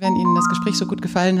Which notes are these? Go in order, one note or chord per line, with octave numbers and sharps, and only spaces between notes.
A#3 A#5
A#3
C6
F3 D#6
F6
F3
D4